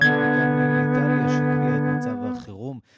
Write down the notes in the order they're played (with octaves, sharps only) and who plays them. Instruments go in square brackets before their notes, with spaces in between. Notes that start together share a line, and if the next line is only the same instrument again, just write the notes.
[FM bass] D3 [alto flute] B3 [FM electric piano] G#6